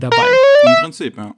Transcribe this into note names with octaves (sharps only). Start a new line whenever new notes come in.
A#4
B4
C5
C#5
D5
E5